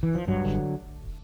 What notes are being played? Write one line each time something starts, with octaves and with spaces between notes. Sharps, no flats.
E3
F3
G2 F#3
D3